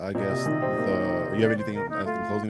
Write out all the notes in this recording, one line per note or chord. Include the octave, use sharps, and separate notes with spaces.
A#2 D#5
C3
D#3
C4
A#3
D5
C5
A#4
D#4
A3 F4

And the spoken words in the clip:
I guess the. You have anything in closing